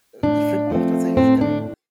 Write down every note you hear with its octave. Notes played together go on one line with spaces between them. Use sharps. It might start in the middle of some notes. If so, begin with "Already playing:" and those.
A2 D4
F3 A3 C4
A2 C4
D4